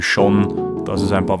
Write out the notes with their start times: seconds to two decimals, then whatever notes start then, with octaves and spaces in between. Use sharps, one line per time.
0.18 E2 C#3 F#3 A3 F#4
0.38 E4
0.57 F#4
0.77 E4
0.96 E2 C#3 F#3 A3 D4